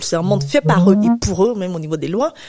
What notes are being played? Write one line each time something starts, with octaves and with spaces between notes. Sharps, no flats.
C#3
D#3
F3
G3
G#3
A#3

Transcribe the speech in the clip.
C'est un monde fait par eux et pour eux, même au niveau des lois.